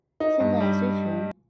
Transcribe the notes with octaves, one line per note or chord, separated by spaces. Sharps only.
D#4
G2
G3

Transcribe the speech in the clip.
现在虽穷，